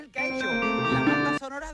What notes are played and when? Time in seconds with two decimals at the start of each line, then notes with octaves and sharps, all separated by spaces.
0.18 C4 D7
0.30 C4
0.41 C4 G6
0.51 A#3
0.62 A3 D6
0.78 C3
0.85 D6
0.92 C3
1.07 D3 A6